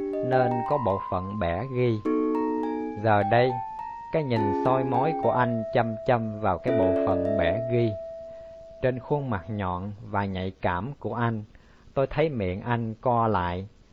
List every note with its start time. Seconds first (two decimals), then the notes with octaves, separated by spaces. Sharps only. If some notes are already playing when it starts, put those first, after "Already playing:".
Already playing: D4 G4
0.13 D#5
0.32 G5
0.51 A#5
0.66 C6
0.71 B5
0.90 C6
2.05 B3 D#4 F#4 A4 C#6
2.35 A#5
2.63 G#5
3.22 G5
3.50 A5
3.79 A#5
4.36 C#4 F4 G#4 A5
4.65 G#5
4.94 G5
5.23 E5
6.68 C#4 F4 A4 E5
6.83 D5
6.96 D5
7.11 D#5
7.25 E5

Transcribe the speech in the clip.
nên có bộ phận bẻ ghi. Giờ đây, cái nhìn soi mói của anh chăm chăm vào cái bộ phận bẻ ghi. Trên khuôn mặt nhọn và nhạy cảm của anh, tôi thấy miệng anh co lại,